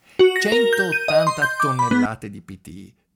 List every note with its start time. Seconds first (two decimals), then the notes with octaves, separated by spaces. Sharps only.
0.19 F#4
0.36 A#6
0.52 A#4
0.73 G6
0.92 D#7
1.08 D#5
1.27 C6
1.42 G6
1.60 D6
1.79 B5
1.91 B3